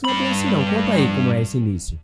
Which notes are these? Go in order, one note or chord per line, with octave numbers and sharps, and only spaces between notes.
G2 B5